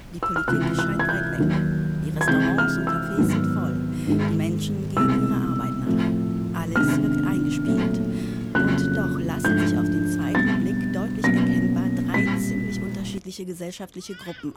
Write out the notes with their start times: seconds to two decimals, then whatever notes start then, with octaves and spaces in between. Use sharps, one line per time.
0.23 E6
0.36 F6
0.48 C#2 C3 E3 F#6
0.79 F#6
0.99 G#6
1.09 G6
1.38 D#2 D#3 F#3
2.21 G#6
2.28 C3 E3 G#3 C4 G6
2.58 F6
2.87 E6
3.17 G#2 D#3 F#3 B3
4.07 G#2 D#3 G#3
4.96 C2 B2 G#3 C4 E6
5.86 A2 F3 A3 C4
6.76 C3 D#3 G#3 B3 D4 F6
7.66 A#2 F#3 A3 C4
8.55 F2 C#3 F#3 A#3 F#6
9.45 G#2 F3 A3 D4 G6
10.35 B2 G3 C4 A6
11.24 B2 F#3 A#3 C#4 A#6
12.14 A#2 G3 C4 B6